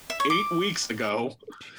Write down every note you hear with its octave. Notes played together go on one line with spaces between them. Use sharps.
E5
C#5
D6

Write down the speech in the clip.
eight weeks ago